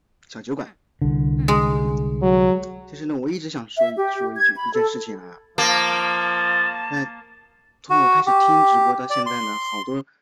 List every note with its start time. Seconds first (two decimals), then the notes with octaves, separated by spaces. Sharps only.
1.01 C2 D3
1.48 G#3
2.22 F#3
3.77 E5
3.96 G4
4.36 G#6
4.56 B5
4.73 A4
5.58 F3 A#3 A5
7.90 F#4
8.27 G4
9.10 D5
9.26 C6